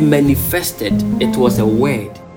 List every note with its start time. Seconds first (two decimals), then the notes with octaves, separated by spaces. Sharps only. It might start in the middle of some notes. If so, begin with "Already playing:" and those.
Already playing: A3
0.26 F1 E2 B2
0.90 A1 A2 G#3
1.12 A#3
1.22 A3
1.47 G3
1.54 A1 A2 G#3